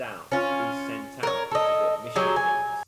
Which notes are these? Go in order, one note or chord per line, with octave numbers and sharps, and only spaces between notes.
C#4 F4
A#4 C#5
A4 D#5
F#3 G4 G#4
G#5